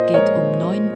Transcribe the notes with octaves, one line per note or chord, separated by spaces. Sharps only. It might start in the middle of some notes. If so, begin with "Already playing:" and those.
Already playing: A#2 C5 D#5
F3 G#3 A#4 C#5
A#2
F3 G#3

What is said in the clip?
geht um 9